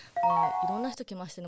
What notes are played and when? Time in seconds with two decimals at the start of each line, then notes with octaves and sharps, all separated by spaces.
0.16 F5
0.23 A#5
0.30 C#6
0.37 G#5
0.43 F#5